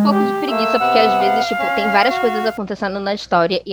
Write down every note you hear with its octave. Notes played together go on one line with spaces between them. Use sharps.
G4
A3 A#3 E6
C3 B3 F#5
F5
C#4
F#4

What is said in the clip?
um pouco de preguiça, porque às vezes, tipo, tem várias coisas acontecendo na história, e